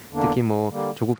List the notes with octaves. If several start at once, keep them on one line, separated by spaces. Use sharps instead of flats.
E2 D3 A#3 D4
D3 G3 A#3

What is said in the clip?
특히 뭐 조국